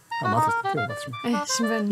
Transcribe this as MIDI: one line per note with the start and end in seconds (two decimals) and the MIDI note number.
0.12 0.21 82
0.24 0.33 66
0.36 0.48 63
0.48 0.60 70
0.64 0.73 67
0.77 0.85 77
0.89 1.07 74
1.13 1.26 86
1.33 1.43 62
1.49 1.61 72
1.63 1.80 74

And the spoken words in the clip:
Θα μάθετε. Τι εγώ πάθησμα. Ε, συμβαίνουν.